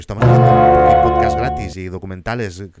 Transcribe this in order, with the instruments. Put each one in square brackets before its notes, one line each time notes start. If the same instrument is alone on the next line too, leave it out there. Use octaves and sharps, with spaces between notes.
[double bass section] D2 [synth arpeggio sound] B2 [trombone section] F4 [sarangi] F#4